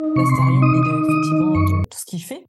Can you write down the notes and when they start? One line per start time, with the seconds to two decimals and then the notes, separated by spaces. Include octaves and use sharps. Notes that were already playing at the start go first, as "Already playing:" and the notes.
Already playing: D#4
0.16 C3 C#6
0.29 C6
0.39 C3 C#6
0.62 D#4 D#6
0.83 D#6
0.86 D#4
1.09 D#3 D#6
1.32 D#4
1.55 F#2 C#6